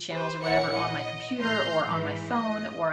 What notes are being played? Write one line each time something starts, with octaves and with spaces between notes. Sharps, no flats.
G4 B4 C5
A#1 E4 A#4 C#5 F#5 C#7
D#5
E2 A2 C6 F6 G6 A#6
G#2 E3
D#5